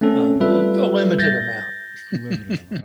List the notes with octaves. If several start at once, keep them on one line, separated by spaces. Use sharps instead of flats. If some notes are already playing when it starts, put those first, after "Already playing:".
A3 C4 C#4 A4
G3 F4 A4 B4 E5
G6 A6 A#6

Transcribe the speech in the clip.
Uh, a limited amount. Limited?